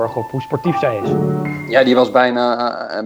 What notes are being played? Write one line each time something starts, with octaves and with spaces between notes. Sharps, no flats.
A5
G5 D6
D3 F#3 G#3 A3 F#4
C7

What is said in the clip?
erg op, hoe sportief zij is. Ja, die was bijna,